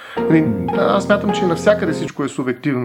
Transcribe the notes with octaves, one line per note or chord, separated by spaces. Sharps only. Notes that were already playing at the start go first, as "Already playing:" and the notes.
F2 C3 F3 A#3 A#4 A#5
G#5
F2 C3 F3 A#3 A#4 A#5
F2 C3 F3 A#3 G#4 G#5
C3 F3 G#3